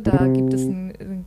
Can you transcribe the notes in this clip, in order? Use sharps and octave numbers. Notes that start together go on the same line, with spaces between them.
A2
C#3
C3